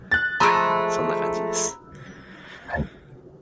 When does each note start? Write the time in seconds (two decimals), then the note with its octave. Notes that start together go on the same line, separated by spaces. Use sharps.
0.12 F#6 A6
0.40 F3 G#3 A3 A#5 B5 E6